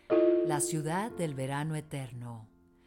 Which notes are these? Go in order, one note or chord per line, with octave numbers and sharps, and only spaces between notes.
E4 F4 A4 D#5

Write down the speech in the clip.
La ciudad del verano eterno.